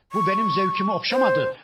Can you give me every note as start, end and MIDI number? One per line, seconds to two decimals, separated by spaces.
0.12 0.97 85
1.11 1.48 72